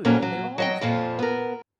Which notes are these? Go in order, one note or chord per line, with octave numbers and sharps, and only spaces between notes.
F2 A#2 F#3 A#3 C#4
F#3
F#3 D#5 G5
F2 A#2 F3
B3 A#4